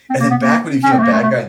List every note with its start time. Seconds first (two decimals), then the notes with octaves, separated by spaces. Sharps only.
0.10 C4
0.20 A#3
0.31 B3
0.41 A#3
0.84 C#4
0.92 C4
0.98 A3
1.03 A#3
1.13 A3
1.23 A3